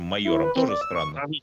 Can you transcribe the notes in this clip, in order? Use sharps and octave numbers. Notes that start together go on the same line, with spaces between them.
E4
B4
C4
D5
E6
C#6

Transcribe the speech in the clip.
майором. Тоже странно.